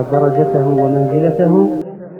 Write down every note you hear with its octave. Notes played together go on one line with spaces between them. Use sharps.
G4 F5
F5
G4
E5
D5 F5
A#4
D#4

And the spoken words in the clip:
درجته ومنزلته